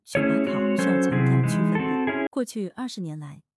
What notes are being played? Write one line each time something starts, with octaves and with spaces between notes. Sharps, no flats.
A3 C#4 E4 G#4 C#5
G#3 C4 F#4 C#5
F#3 C#4 F#4 A4 C5
C3 F#3 C4 E4 G#4
E3 G#3 D#4
C4 F#4 A4
C#4 E4 G#4